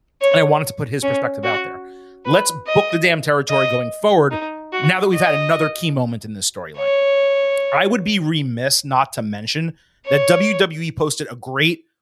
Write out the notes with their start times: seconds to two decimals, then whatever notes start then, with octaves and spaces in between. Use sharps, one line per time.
0.21 C#5
1.02 C#4
1.44 F#4
2.25 B4
2.67 D#5
3.50 D#5
4.31 D#4
4.72 F#4
5.14 D#5
6.77 C#5
10.06 C#5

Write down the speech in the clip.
I wanted to put his perspective out there. Let's book the damn territory going forward now that we've had another key moment in this storyline. I would be remiss not to mention that WWE posted a great